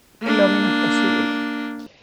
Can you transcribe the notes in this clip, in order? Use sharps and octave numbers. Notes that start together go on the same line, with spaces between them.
A#3 D4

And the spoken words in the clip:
lo menos posible.